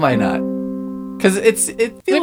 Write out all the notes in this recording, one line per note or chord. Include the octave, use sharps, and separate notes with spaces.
G3 C4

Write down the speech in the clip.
might not, because it's it feels